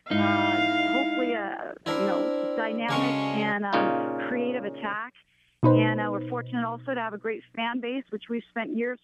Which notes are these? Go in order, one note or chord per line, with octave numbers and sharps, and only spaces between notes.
G#2 D#4 E4 F5
C4 D4 E4 A#4 C5
C#3 G#3 C#4 F#4 A4 A#4 C#6
A#2 C#3 C#4 D#4 F4
B2 D#4 B4 C5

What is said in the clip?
uh, hopefully a, you know, dynamic and um, creative attack. And uh, we're fortunate also to have a great fan base, which we've spent years